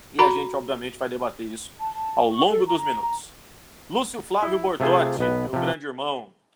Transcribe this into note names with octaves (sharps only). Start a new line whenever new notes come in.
F#4 A#5 B5
A5
C#6
A4
A#5
E4
C3 A3 F4 G#4 C5
B1 B3 B4
C3 F3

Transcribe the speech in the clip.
e a gente, obviamente, vai debater isso ao longo dos minutos. Lúcio Flávio Bortotti, meu grande irmão.